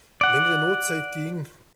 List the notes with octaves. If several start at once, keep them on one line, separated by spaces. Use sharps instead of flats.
D5 F#5